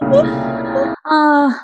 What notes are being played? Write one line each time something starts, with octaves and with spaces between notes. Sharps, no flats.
C2 A#2 C#3 A3